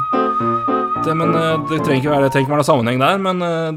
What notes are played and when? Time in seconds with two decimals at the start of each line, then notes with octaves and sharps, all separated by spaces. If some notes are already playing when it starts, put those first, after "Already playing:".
Already playing: D#6
0.12 A3 C4 F#4
0.40 A#2
0.67 A3 C4 F#4
0.95 A#1
1.23 A#2 F3 A3 C#4
1.50 A#1 C#6
1.64 C#6
1.78 A#2 F3 A3 C#4 C6
1.92 A5
2.05 C2 A#5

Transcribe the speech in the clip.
Det, men eh, det trenger ikke være, trenger ikke være noe sammenheng der, men eh,